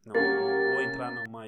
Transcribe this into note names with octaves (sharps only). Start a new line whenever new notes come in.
F#3 A#3 C#4 F#4 G4 A6